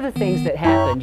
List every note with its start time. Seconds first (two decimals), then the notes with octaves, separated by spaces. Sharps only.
0.16 D#3 B3
0.64 F#2 E4 G4 C#5 A#5 C#6